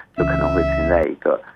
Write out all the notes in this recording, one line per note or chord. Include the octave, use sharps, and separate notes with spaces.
C#2 E3 C#4 E5